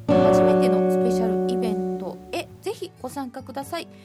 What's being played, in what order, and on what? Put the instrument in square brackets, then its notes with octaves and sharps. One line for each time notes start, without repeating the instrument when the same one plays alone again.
[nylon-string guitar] F#3 D4